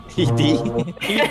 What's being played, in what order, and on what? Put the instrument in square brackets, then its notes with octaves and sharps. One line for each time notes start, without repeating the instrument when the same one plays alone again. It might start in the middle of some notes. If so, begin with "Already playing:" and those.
[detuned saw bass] A#2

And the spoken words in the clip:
Y ti.